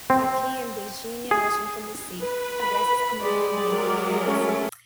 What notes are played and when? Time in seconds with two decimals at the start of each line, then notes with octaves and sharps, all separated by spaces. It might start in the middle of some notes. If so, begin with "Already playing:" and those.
0.10 C4
1.31 G#4
2.21 B4
2.60 B5
3.20 G#3 G4 D5
3.70 F#3 G#3 A#4
4.23 A3 C#4